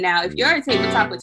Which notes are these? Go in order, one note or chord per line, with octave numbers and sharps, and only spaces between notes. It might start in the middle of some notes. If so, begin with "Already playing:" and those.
D2
F#2 B2 A3 G4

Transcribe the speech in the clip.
now, if you're a Table Talk with